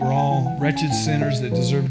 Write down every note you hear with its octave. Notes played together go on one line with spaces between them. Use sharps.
A3 F#5
G5
E3 G5
F#5
C#4 G5
G#5
A2 G5
F5
G#3 E5
F3 B4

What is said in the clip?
We're all wretched sinners that deserve